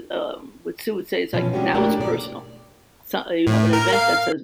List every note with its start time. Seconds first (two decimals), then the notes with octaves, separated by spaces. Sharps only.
1.33 B2 E3 F3 C#4
1.53 G#3 C#4 D4 F#4 G4
1.74 A3 A#3 D4 E4 G4 G#4
1.98 G#2 B2 G4 D5
3.47 A2
3.73 A#4
3.93 F5